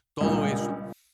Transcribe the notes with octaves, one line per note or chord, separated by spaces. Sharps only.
C#2 G2 A#2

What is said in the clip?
Todo eso